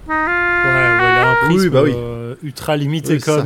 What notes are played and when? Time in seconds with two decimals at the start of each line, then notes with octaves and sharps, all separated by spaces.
0.09 D#4
0.27 F4
1.00 F#4
1.23 A#4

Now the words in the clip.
Ouais, ouais, il a un prisme Oui, bah oui. euh, ultra limité Oui, comme ça.